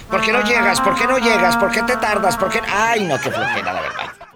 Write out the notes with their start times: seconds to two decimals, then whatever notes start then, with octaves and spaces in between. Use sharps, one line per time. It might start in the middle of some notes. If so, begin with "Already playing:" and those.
0.10 A3
0.32 G#3
0.54 A#3
0.77 C4
0.98 B3
1.21 A#3
1.79 A#3
1.88 A3
2.11 A3
2.24 A#3
2.37 A3